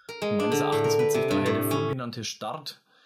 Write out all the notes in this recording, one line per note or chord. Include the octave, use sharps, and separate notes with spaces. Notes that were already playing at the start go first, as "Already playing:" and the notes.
A#4
G#3
D4
D3
A2
A#4
B4
C3
G2
A2
C#4